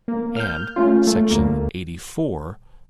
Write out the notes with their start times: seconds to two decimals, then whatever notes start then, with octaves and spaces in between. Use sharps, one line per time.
0.08 A#3
0.36 F6 G6
0.76 A3 C#4 F4
1.07 A3
1.30 D2 A#3